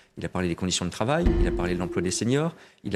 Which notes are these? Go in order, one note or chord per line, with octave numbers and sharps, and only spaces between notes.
E4 F4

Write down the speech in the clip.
Il a parlé des conditions de travail, il a parlé de l'emploi des seniors, il